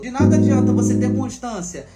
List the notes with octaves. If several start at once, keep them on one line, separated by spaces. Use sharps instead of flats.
G#2 F#3 B3 D#4